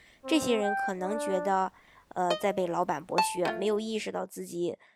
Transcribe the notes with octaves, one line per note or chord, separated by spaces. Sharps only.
C4
G5
D4
D#5
A5
A3 F4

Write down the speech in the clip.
这些人可能觉得，呃，在被老板剥削，没有意识到自己